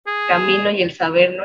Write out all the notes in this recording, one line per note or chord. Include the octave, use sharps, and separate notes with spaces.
G#4